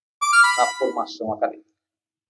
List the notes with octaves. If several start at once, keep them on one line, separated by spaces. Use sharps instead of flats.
D6
F6
B5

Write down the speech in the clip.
na formação acadêmica.